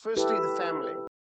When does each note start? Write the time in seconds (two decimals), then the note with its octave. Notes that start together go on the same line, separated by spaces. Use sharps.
0.17 E4 G4 A4 B4